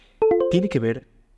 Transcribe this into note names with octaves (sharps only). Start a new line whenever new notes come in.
A4
F4
C5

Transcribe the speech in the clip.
tiene que ver